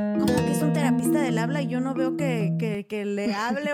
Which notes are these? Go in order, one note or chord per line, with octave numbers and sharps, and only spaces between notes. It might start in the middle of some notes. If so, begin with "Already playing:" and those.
Already playing: G#3
E4
B3
E3 A#3
E3
B3
E4
E3
E3
B3
E4
E3
E3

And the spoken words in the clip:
¿Cómo que es un terapista del habla y yo no veo que, que, le hable